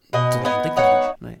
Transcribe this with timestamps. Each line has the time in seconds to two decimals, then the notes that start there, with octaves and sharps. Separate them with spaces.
0.13 B2 D#5 G#5
0.45 B3 D#5 G#5
0.76 D#4 C#5 F#5